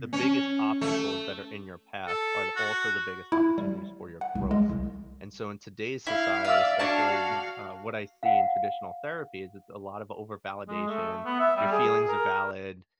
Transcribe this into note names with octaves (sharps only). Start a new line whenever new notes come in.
C#4
A3
A4
F#4
E4
G3
F#5
C2
G#3
C2
E4 F5
D5 E5 F5 E6
D4 F#4 C#5 F5 A5
F5 F#5
G#3
A3
B3
E5
G3
G#4
A#4